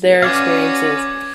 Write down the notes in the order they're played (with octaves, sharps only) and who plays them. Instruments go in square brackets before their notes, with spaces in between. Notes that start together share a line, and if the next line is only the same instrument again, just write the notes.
[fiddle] C#4 B4 [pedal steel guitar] F#4 D5 F5 [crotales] D6 G#6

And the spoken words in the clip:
their experiences,